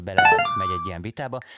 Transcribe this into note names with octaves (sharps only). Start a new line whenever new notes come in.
F#5
A5
A4
F5
D6